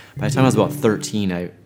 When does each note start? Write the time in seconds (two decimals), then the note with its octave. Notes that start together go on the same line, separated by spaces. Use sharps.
0.17 C#3
0.23 D3
0.29 B2
0.35 F#3
0.41 D4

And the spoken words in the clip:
by the time I was about 13, I